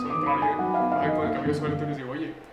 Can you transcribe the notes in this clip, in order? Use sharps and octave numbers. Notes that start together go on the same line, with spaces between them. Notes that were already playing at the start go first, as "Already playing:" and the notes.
Already playing: B3 D#6
D#3 D6
B5
D#4
G#5
F#3 F#5
F5
B3
F5
D#3
D#5
A#3 F5
D3
D3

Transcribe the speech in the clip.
son de otra área bajen con el cabello suelto y les digo, oye,